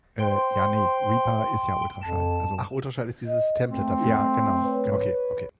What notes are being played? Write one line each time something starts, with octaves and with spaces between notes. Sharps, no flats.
C5 G5 C6
F2 A5
D#5
A3 C4
B4 C#5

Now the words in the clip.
Äh, ja, nee, Reaper ist ja Ultraschall. Also Ach, Ultraschall ist dieses Template dafür. ja, genau, genau. Okay, okay.